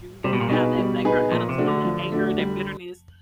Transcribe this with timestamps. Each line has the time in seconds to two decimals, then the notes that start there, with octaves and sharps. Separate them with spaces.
0.24 C3 G3
0.33 B2
0.41 A#2
0.49 B2 B3 D#4 G#4 B4
0.79 G3
1.05 B3 D#4 G#4 B4
1.31 A#2 F3
1.49 C3
1.58 A3 D4 F#4
1.68 D3
1.85 F3
2.12 A3 D4 F#4
2.38 G3